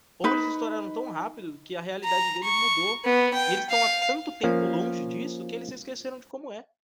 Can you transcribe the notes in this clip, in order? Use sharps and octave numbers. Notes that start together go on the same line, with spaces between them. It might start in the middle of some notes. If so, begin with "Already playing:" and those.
D#4 B4
A#5
C#6
B3
G5
F5
F3 A#3 C#4